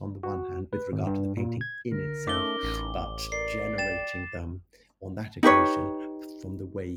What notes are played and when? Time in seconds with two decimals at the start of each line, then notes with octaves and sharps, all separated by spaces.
0.23 F#4
0.73 B4
0.92 G#1
1.07 G2
1.37 A#2
1.61 G#6
1.92 C2 D3 A#4
2.27 A3 C#4 D#4 D6 G7
2.63 A1
3.32 A#4 D5 C7
3.78 G5 A6 E7
5.43 D#4 G4 B4 C#5